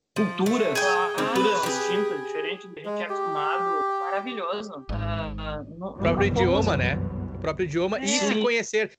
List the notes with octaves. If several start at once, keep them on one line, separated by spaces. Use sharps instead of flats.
F3
A3
G#4 G5
C4
B4
G4 G#4
G#3
G4
G#1 G#2
G1 C2 F#2 B2 E3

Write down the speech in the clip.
culturas, claro. culturas distintas, diferente do que a gente é acostumado. Maravilhoso. Uh, o próprio idioma, né? O próprio idioma é. e se conhecer.